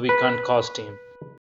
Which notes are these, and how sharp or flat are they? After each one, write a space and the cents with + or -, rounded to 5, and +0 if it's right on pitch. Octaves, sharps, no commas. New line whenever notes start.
B4 -10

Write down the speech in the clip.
we can't cost him.